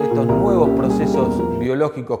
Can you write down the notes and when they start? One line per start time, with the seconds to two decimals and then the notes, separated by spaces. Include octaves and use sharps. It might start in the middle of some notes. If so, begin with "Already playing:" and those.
Already playing: A#3 G#4
0.11 A#2
0.29 C2 A#4
0.47 A#2
0.65 C#4 G4
0.84 G3
0.90 G#4
1.02 G3
1.14 A#4
1.20 E2
1.38 F3 A#4